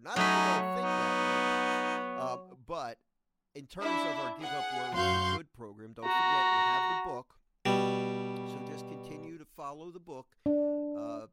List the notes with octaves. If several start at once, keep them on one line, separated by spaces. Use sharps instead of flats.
F#3 A3 C#4 D#4 C#5 B5
B3 D#4
D4 E4 E5
G#4 F#5
F#2 F#4 F5 C6 C#6 G6
F#4 A#5
B2 G3
D4